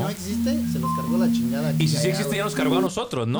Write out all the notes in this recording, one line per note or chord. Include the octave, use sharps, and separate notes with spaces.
F2
A#3
E3
C6
A#3
D#3
D#3
D5
G#4
C4
F#4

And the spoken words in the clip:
no existe, se los cargó la chingada. aquí y si sí allá, existe, ya nos cargó a nosotros, ¿no?